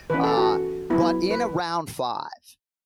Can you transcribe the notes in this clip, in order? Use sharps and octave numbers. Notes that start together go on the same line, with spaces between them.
E3 C#4 B4
A4
F#4
F#3 B3 E4
B4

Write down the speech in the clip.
Uh, but in a round five,